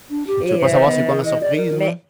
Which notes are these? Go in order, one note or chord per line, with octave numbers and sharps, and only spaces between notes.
D4
G4
C#5
C5
C5
B3
G#4
D#5
D5
A#4